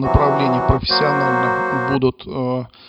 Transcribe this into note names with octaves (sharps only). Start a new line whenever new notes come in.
C3 E3 F#3 F#4
F#3 A#3 F#4 C5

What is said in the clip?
направлении профессионально будут э,